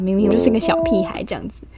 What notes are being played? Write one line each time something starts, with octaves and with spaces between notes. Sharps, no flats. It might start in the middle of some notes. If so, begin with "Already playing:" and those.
F2
E4